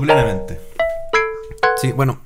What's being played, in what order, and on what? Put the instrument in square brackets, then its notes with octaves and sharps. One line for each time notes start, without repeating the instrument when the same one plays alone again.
[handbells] A#4 C#5 D#5 G5 A5 A#5
E5
A4 B5 E6 G#6 C7 D7
A4 B4 F#5 C6 F#6 G#6